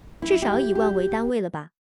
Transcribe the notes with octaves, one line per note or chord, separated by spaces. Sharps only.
E4
G4
G4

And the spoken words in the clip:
至少以万为单位了吧？